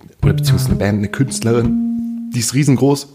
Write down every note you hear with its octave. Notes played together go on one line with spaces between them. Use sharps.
D3
C3
G#3
A#3